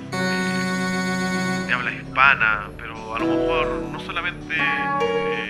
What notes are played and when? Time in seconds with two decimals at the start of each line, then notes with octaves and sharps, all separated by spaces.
0.12 F#3 F#4 C#7
3.19 B2 E4
4.59 C#4 G#5
5.00 A#4